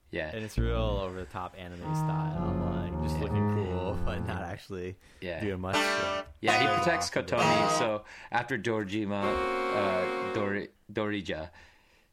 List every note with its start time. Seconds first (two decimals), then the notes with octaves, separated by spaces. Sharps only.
0.57 A#1
1.82 D#3
2.35 F#1 F3
2.89 D#2
3.28 G#2
3.67 F2
5.73 G3 A3 D4
6.48 B3 F4
7.38 D#3 F3 G#3
9.23 A#3 C4 C#4 F#4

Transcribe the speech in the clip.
Yeah. and it's real over the top anime style, like just Yeah. looking cool, but not actually Yeah. doing much. Yeah, Yeah, he protects off with this, all Kotomi. So after Dorjima, uh, Dori, Dorija